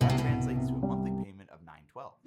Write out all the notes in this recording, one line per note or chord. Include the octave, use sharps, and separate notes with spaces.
C2 B2
C3
B2
C2
C3
G3